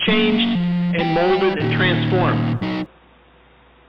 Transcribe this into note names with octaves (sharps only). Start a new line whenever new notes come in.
F#3 A#3
F3
G3 G5
A#2 D#3
F#3 D#4